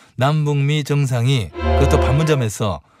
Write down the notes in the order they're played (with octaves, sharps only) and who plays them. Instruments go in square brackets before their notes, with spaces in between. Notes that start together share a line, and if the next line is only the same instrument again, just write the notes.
[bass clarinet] D#2 [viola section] E4 F4 C5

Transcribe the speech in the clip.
남북미 정상이 그것도 판문점에서